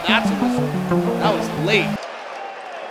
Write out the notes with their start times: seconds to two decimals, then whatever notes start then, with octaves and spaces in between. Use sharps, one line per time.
0.09 A3
0.25 G3
0.42 B3
0.58 D3
0.74 F#3
0.91 F3
1.07 A#3
1.24 E3
1.40 A3
1.57 D#3
1.73 G#3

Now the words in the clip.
That's a whistle. That was late.